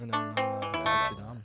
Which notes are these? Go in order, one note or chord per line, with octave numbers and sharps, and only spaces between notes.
A3 D4
E3 C4
E3
E4
A3